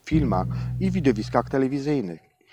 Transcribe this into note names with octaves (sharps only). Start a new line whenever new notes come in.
B1 E3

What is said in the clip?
filmach i widowiskach telewizyjnych.